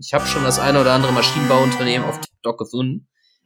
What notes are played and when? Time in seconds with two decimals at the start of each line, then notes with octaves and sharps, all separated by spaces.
0.18 C2 B3 G4
0.56 D5
0.78 B3
1.00 C3 D4 G5 B5
1.37 B3
1.87 D#3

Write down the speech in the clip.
Ich habe schon das eine oder andere Maschinenbauunternehmen auf TikTok gefunden.